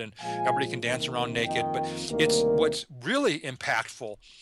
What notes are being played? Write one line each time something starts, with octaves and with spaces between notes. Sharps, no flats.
A#2 F3 G#3 F5 G#5
C2 C3 D#3 A#3
F2 D#3 A#3 D#5 G5
D2 C3 D#3 G3 A#3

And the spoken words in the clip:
and everybody can dance around naked. But it's what's really impactful